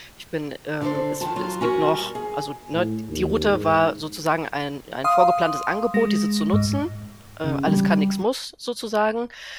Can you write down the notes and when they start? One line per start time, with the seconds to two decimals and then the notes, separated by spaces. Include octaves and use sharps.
0.81 D3 D4 A4 B4 C5
1.21 F2 D#3 F3 A5
1.36 F#3 F4
1.61 C#4 F#4 A#4
1.88 G3
2.15 G#4
2.73 A2
3.09 D#2
3.51 G#2
5.04 F5 C6 D#6
5.94 G#3 A#6
6.53 G#2
7.44 C#3
7.67 G3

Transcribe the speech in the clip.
Ich bin, ähm, es, es gibt noch, also ne, die Route war sozusagen ein, ein vorgeplantes Angebot, diese zu nutzen. Äh, alles kann, nichts muss sozusagen.